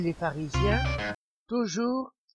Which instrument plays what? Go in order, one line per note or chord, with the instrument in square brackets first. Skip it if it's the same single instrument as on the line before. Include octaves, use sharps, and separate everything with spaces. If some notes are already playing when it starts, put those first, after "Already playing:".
[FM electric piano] C#2 C3 C#6 [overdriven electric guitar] F4
[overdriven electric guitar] G5
C#3 D5
G#2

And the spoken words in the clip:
les pharisiens, toujours